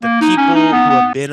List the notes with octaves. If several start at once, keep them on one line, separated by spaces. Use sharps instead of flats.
A#3
D#4
C#4
D#4
B3
B3